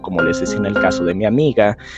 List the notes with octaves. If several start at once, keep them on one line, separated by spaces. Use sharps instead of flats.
C4 F6
G#3
C4 F6